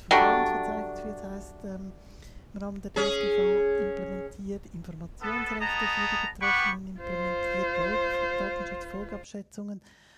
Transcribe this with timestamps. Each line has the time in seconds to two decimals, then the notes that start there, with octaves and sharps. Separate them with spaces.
0.11 F#3 G3 A3 D4
2.96 C#4 G#4
5.22 B3 A4
5.60 B3 G#4 D#5 A5 A#5
6.41 B3 G4 F#5 G5 B5 C#6
7.00 F4 C5